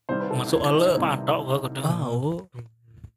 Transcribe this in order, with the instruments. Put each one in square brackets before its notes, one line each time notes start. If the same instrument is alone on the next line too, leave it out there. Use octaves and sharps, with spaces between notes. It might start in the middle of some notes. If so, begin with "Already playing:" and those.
[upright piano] C2 C3 D#3 G3 C5
B4
A4
E4
D#4
C2 C3 D#3 G3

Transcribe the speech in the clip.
Mereka Soalnya- pantok gua kudu. ah oh